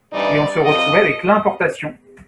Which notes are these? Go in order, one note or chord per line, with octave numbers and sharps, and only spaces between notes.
G2 E3 G3 C4 D#4 D5
F2 C3 F3 D#5